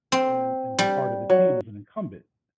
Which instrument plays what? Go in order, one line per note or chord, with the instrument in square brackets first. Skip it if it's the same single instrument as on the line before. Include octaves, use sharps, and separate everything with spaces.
[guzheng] C4
G3
[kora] F#3